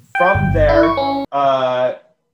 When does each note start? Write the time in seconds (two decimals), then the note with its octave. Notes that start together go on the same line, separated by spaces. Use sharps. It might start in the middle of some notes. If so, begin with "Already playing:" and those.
0.15 G5
0.35 G1
0.69 E4
0.83 C#6
0.97 C#4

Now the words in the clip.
from there, uh,